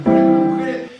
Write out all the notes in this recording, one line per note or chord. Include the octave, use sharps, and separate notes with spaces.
E3 G3 C4 E4